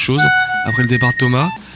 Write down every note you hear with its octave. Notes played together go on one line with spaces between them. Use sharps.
F#5
F#5
A#6
A#6
A#6
A5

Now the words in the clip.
choses après le départ de Thomas.